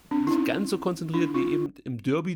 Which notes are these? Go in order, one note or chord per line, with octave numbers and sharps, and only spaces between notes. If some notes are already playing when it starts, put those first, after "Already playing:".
C4 D4
E4
C#4 D#4
D4 E4
D#4 F4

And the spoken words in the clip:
nicht ganz so konzentriert wie eben im Derby.